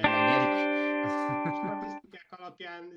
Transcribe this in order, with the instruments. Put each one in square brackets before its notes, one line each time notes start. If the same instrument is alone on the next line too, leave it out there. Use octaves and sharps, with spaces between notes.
[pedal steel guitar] D4 G4 C5